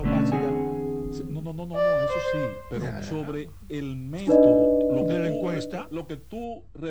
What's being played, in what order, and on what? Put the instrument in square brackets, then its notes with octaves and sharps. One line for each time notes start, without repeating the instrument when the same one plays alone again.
[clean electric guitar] B2 D3 A3 A#3 C#4 D4
E2 D3 C4 G#4 F#5 G#5
[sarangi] D5
C5
[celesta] D4 D#4 B4 D5 D#5